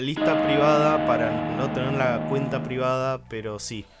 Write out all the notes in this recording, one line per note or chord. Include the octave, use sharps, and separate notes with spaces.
D#2 G#3 D#4 D#5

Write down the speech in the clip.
lista privada para no tener la cuenta privada, pero sí.